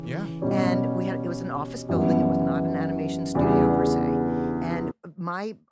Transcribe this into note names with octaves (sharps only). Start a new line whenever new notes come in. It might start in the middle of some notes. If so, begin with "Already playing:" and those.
Already playing: C#3 E3 C#4
B2 G3 C#4
F#2 E3 G3 B3
E2 C#3 G3 B3 D4